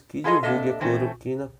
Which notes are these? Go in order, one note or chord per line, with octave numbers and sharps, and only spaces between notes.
E4 F4 G#4 A4 D#5
A#3 D4 A4 D#5 E5
E3 A3 C4 C#4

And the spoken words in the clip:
que divulgue a cloroquina